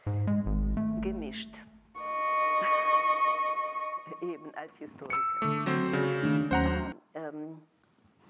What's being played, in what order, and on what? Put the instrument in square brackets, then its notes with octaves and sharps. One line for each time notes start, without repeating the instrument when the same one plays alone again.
[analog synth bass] G#2
G#3
G#1
A3
[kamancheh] D#5 C#6
[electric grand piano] E6 C#7
[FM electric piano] D3 D6 [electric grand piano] A3
[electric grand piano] F#3 C4 C5
[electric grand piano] C#3 [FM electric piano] F#4 D5
[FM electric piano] D#3 A3 D4
[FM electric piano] D#2 F#3 C#4 [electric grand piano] C5 F#5 A#5